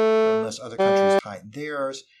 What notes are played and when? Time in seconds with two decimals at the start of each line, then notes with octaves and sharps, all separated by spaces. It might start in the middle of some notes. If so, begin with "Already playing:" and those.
Already playing: A3
0.79 G3